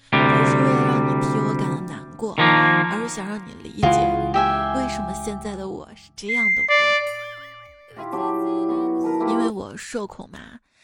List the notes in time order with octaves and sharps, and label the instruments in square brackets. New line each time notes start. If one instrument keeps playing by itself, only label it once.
[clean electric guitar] D2 C3 G3
D#3 F3 A#3
[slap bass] C#2 E3 [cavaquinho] F4 F#4 G#4
[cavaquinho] G4 E5 G#5
[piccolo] C7
[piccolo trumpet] D5
[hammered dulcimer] E4 F4 G4
F#3 D4 G4
B3 F#4
A#4 B4 A5
A#3 E4 F4 G4